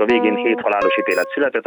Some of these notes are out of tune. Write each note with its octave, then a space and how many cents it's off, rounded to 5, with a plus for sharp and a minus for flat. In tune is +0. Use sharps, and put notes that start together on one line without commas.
B3 -25
C#5 -45